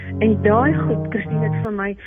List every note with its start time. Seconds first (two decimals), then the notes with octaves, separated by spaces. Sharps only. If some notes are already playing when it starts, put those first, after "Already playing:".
Already playing: F#2 C#3
0.58 D#3
1.25 A2 D#3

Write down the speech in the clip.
En daai goed, Christine het vir my,